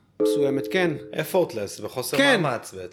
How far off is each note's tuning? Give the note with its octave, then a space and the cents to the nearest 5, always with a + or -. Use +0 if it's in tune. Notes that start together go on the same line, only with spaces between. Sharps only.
D#4 +0 A4 -40 C5 -10